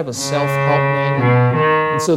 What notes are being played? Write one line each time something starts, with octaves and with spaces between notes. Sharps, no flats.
C#3
B2
D#3